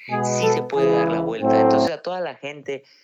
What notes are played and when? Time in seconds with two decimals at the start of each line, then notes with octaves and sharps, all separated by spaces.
0.10 B2 G#3 B3 G#4
0.42 A4
0.75 C#2 C#3 E3 G#4
1.41 A2 F#3 A3 C4